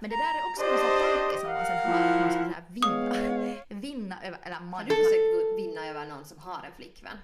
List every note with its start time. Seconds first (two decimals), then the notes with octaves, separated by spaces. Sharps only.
0.12 A#5
0.59 D4 G4 C5 D#5
1.46 A#4 F5 F#5
1.86 F3 E4
2.83 G#3 B3 C#5 F5 D#6
4.90 A4